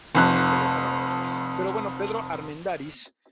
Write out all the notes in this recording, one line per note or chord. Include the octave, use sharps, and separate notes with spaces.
F1 F2 F#6